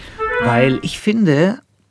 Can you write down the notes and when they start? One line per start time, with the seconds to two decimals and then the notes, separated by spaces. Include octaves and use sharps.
0.19 A4
0.30 B4
0.41 A#3